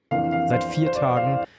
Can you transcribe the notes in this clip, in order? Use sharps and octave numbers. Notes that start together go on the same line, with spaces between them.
F2 E3 A#3 D4 F5
F5
C5
C5
D5
F5